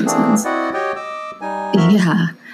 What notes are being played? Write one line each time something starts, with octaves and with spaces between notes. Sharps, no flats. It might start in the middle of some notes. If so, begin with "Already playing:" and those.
E3 A3 A#3 C4 D4 G#4
C4 E4 F#4 D5 D#5 F#5
F#4 G4 C#5 D#5 G5
D#5 D6 E6
G3 D#4 G#5
F2 F3 F#4 A#4 E5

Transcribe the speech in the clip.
reasons. Yeah.